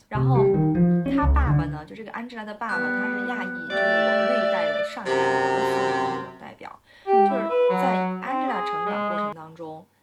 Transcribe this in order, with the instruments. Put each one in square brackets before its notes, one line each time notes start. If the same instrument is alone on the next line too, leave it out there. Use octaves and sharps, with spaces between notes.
[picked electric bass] C3
G3
D#3
F3
C#4
C#2
D3
[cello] G3 B3 [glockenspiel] F#6
[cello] A3 G4 [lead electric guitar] D5 [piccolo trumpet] E5
[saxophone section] F#2 C3
[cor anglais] G4
E4
B4
F#3
C4
G#4
G#3
G#3